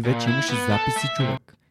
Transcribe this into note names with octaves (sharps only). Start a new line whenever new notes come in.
A#2
E4
B3
A4
E5
C3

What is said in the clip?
вече имаше записи, човек.